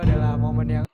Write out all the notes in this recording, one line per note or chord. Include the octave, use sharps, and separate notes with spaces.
A1 A#2